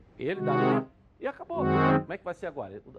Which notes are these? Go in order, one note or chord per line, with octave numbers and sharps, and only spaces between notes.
C3 D#3 G#3 F#4
F#2 D#3 G#3 C4 F#4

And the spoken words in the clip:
ele daria e acabou. Então tá, como é que vai ser agora?